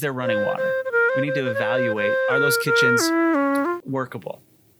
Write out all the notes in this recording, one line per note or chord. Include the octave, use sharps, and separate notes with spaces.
C5
C5
C5
A#4
C5
C5
C5
C#5
C5
C5
A#4
A#4
E4
C#4
F4